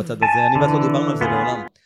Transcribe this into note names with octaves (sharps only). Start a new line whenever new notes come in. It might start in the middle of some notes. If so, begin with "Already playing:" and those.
G#5 A5
D3 E3
B3 F4 G#4